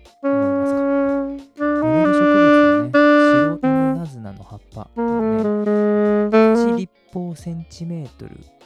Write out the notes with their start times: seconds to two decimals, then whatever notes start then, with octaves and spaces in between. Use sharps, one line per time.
0.24 C#4
1.59 D4
1.82 D#4
2.05 D4
2.94 D4
3.63 C4
4.97 A#3
5.20 A3
5.43 G#3
5.66 G#3
6.33 A3
6.56 A#3